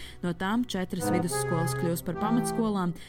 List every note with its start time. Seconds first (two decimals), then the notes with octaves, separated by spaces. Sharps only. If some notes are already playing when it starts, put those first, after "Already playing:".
1.00 G#2 C3 B3
1.31 G#4
2.14 E3 A3 G4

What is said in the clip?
No tām četras vidusskolas kļūs par pamatskolām,